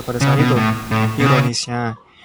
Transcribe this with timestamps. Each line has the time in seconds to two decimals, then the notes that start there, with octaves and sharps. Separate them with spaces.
0.21 C#3
0.39 B2
0.56 A2
0.91 A2
1.20 B2
1.26 C#3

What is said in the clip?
pada saat itu. Ironisnya,